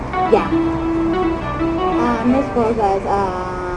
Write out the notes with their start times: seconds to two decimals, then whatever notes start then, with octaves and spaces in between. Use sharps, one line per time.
0.13 F#4
0.26 E4
0.39 D4
0.51 E4
1.13 F#4
1.23 E4
1.41 D4
1.59 E4
1.78 F#4
1.92 E4
2.05 D4
2.19 G3
2.29 A3
2.34 G3